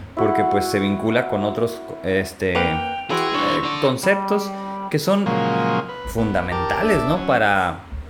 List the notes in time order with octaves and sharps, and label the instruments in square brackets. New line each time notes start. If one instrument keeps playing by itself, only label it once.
[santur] E4 F#4 F#5
[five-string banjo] A#3 B4 F#5 [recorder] G5 [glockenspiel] G6 F7
[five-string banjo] E3 G5 [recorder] F#4 [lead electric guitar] G#4 [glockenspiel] C6 E6 A#6
[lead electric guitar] D4 G#4 [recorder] C#6
[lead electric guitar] D3 D5
[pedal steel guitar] G3
[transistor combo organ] A#2 C#3 F3 F#3 G#3 A#3
B4
B3
G4 A#4 A5 D6
D4 E5 A5
F#3 C#4